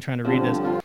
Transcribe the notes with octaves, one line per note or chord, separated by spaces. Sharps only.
G2 D3 F3 C4
G4
F4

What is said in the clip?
trying to read this.